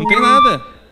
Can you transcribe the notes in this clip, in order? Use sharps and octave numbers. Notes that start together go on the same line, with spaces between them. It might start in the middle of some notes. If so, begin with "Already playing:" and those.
A#5
C7
D#6
D6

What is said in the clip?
Não tem nada.